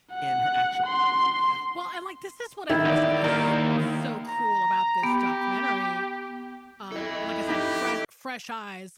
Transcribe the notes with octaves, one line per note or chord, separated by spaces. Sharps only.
F#5
C6
D#3 E4
E2 D5
D#3 A#3 A#4
A#5
B3 G4
E4 A4 D#5
D#4 G4